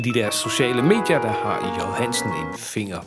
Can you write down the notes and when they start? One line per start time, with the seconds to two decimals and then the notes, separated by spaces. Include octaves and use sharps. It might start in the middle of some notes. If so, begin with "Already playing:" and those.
Already playing: D#4 E4 E7
0.10 E6
0.26 D#4 C#6
0.44 E4 C#6
0.61 F#4 F#6
0.78 G#4 C#6
0.95 B4 G#5
1.11 A#4 G#5
1.29 A#4 G#5
1.46 G#4 C#6
1.63 A#3 A#5
1.80 A#3 A#5
1.97 B3 E6
2.14 C#4 B6
2.31 C#4 C#6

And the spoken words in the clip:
de der sociale medier, der har J. Hansen en finger